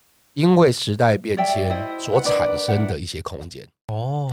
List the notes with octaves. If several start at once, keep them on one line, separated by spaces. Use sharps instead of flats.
C#5 D5 E5 G5
E4 C5 D#5 E5
B4 F#5
D4 A#4 B4 D5
D4 E4 F#5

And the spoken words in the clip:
因为时代变迁所产生的一些空间哦。